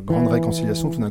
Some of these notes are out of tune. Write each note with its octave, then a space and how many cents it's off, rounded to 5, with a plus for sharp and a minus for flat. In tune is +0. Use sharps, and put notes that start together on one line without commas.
E3 +5